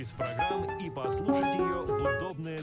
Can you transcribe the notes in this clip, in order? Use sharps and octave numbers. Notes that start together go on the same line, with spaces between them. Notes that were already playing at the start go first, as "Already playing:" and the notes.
E5
G#5
G4
A5
G4
C#4
G#5
F#4
G#4
C#5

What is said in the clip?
из программ и послушать ее в удобное